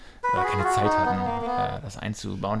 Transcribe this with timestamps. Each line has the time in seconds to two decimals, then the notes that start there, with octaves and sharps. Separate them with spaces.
0.24 B4
0.37 F#4
0.44 G#4
0.59 F4
0.64 F#4
0.85 D#4
1.05 B3
1.16 B3
1.26 A#3
1.41 A#3
1.46 B3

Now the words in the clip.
oder keine Zeit hatten, äh, das einzubauen.